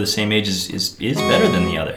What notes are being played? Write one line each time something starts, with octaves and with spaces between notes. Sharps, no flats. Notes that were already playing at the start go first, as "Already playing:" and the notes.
F2 G#3 F#4 D#5 C#6